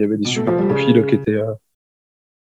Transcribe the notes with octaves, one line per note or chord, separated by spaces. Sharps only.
B2
A3
F3
G3
C#3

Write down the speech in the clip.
y avait des super profils qui étaient,